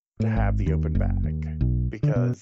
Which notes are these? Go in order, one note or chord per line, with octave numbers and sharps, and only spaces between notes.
A2
G#1
D#2
F#1
D#2
B1
D3
B2